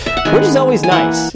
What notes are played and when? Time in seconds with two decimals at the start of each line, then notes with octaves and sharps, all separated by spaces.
0.06 E5
0.17 F#5
0.25 D#3 G#3 B3 G#5
0.83 G#5
0.91 E3 A#3 F#5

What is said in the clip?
which is always nice.